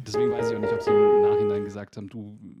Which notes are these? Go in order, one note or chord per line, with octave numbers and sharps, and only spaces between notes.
G#4
A#4
A#4
G#4